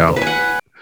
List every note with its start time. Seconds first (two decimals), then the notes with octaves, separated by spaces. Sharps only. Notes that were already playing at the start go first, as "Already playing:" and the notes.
0.16 B4
0.22 G#5
0.27 F#5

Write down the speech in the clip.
Joo.